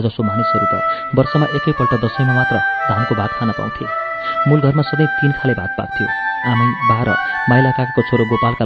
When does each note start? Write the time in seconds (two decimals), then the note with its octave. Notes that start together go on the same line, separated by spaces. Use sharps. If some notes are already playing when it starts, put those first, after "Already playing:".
0.22 E5
1.25 D5
1.77 C#5
1.89 D5
2.16 G5
2.28 G5
2.80 E5
2.97 D5
3.14 D5
3.84 E5
4.86 G5
5.91 G5
6.08 A5
6.25 A5
6.43 B5
6.55 C#6
6.81 C#6
7.07 F#5
7.19 G5
7.33 A5
7.97 B5
8.15 B5
8.32 C#6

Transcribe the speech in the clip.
जसो मानिसहरू त वर्षमा एकैपल्ट दसैँमा मात्र धानको भात खान पाउँथे। मूल घरमा सधैँ तीन खाले भात पाक्थ्यो। आमै बाह्र माइला काकाको छोरो गोपालका